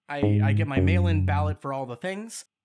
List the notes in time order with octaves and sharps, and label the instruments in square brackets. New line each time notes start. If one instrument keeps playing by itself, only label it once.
[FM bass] G#2
F#2